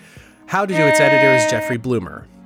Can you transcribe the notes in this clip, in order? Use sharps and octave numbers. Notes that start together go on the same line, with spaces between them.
D#4